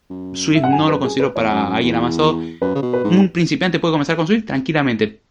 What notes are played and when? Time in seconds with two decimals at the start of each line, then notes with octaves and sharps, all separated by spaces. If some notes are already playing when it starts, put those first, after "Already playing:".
0.10 F#2
0.55 E5
0.64 F#5
0.72 G#5
0.89 B4
1.04 G#4
1.20 B4
1.36 E2 C#5
1.52 F#2
1.67 F#2
1.83 E2
2.61 F#2 B4
2.75 C#3
2.82 B2
2.93 B4
3.04 G#2